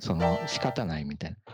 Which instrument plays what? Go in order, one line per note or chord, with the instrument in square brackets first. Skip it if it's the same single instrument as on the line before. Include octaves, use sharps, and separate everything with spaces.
[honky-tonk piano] A#4 D5 E5 G5 A5